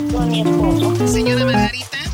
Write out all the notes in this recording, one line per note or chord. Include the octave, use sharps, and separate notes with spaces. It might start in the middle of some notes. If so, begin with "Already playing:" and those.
Already playing: D4
E3
D4 F4
E4
A2
F4
B3 G#4
A4
B2 B4
C5
G#3 G#5